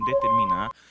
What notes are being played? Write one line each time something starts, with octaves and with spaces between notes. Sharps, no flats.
C6
C#5
C6